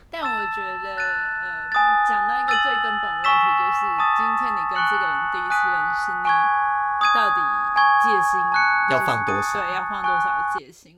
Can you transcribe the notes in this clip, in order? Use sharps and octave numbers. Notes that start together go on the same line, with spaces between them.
A5 E6 A6 E7
F#6 A6 D#7
G#5 D#6 A6
E6 A6 D#7 F#7
G#5 C#6 E6 B6 E7
A5 D#6 A6
G#5 C#6 F#6 C#7 F#7
G#5 D#6 F#6 B6 D#7
G#5 C#6 G#6
D#6 G#6 D#7
G#5 C#6 G#6
A5 C#6 F#6 C#7
D#6 A6 D#7
G#5 C#6 F#6